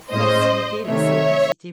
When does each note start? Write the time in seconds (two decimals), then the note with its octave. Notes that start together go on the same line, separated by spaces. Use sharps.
0.11 A2 G#3 C#4 C5 D#5
0.87 C3 D#3 A3 C#5 E5